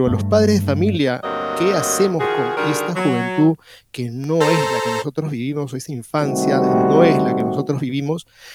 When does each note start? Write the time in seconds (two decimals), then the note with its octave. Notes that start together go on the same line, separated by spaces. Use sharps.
0.07 G2 A3
1.23 D2 G2 F#3 A#3 C4 D#5
2.19 D#3 F3 F#4 G#4
2.57 D3 D#3 G3 F#4 G#4 A#4
2.95 F#3
4.41 A4 C5 A#5
6.20 C3 D#3 G3 A3 C4 F#4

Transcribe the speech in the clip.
O a los padres de familia, ¿Qué hacemos con esta juventud que no es la que nosotros vivimos, o esa infancia no es la que nosotros vivimos?